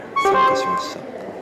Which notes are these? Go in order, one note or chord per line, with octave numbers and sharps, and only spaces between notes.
C#6
G4
C5